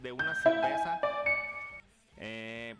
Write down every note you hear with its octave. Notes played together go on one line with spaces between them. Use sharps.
G6
E4
G#5
D5
C#7